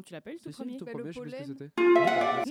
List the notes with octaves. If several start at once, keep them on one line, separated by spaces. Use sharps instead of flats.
F4
E5
F#5
D5